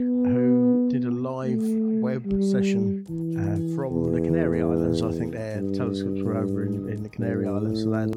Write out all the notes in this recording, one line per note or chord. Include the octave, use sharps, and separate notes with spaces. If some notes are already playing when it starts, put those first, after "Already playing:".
Already playing: B3
A3
G3
E3
E2
G2
G2
A2